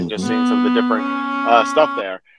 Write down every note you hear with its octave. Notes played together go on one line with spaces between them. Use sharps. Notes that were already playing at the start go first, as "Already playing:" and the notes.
B3
C#4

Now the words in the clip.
Mm-hmm. Just seeing some of the different uh, stuff there,